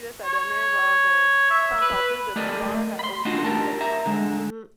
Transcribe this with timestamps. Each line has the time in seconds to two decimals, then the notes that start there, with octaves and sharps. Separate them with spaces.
0.24 C#5
1.50 E5
1.81 B4
2.36 A3 G4 A#4 D5 D#5
2.99 B5 C6
3.25 A3 D4 D#4 F4 F#4
3.45 G4 A#4 A5
3.81 E5 A#5
4.06 D3 G#3